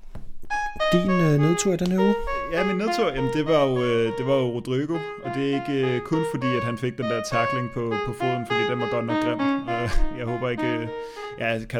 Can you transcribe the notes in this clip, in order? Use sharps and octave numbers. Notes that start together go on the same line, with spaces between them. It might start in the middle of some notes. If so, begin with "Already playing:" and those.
G#5
D#5
C#5
G#4
A#4
C#5
G#4
F4
A#4
D#5
C#5
A#4
G#4
F4
F4
G#4
A#4
C#5
D#5
C#5
G#4
F4
G#4
G#4
D#4
C#4
F4
D#4
F4
D#4
A#4
G#4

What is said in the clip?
din øh, nedtur den her uge? Ja, min nedtur, jamen det var jo, øh, det var jo Rodrigo, og det er ikke øh, kun fordi, at han fik den der tackling på, på foden, fordi den var godt nok grim. Øh, jeg håber ikke, øh, ja,